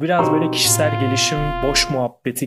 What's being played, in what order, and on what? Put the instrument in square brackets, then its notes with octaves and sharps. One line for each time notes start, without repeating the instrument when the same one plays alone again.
[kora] B2 C4 [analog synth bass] D#4 [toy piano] G4 A#5
[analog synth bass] A2 [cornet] F4
[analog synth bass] D#1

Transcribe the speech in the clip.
biraz böyle kişisel gelişim boş muhabbeti